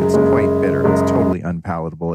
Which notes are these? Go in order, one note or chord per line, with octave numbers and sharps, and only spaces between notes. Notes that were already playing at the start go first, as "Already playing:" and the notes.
Already playing: F#2 C#3 G#3
F#2 C#3 G#3
F#2 C#3 G#3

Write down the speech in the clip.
It's quite bitter. It's totally unpalatable.